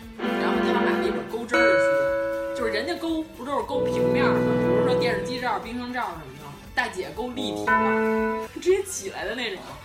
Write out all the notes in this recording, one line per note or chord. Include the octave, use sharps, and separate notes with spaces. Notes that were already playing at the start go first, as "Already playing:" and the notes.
G3 A3 B3 F4
E4 C#5 E6 F#6 C#7
B1 B2 E3 A4 B4
G#2
A3 A4 B4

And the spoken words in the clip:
然后他买了一本钩针儿的书，就是人家钩不都是钩平面吗？比如说电视机罩、冰箱罩什么的，大姐钩立体的，直接起来的那种，